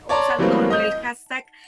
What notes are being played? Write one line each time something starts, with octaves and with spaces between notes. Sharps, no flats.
C#5 D5 A5 A#5 C6
E3 F#3 G3 A3 A#3 C4
D#5 D#6 G6